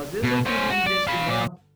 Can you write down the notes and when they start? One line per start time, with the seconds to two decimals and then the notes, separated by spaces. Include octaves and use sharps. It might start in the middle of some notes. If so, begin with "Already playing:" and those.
0.23 B2
0.46 C#4 C5
0.70 F#4
0.86 D5
1.07 F5 B5
1.28 A#2 D5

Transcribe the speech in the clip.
Às vezes eu fiz um investimento